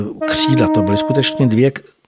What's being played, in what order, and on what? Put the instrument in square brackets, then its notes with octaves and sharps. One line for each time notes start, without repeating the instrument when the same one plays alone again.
[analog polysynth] D#4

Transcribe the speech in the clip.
křídla. To byly skutečně dvě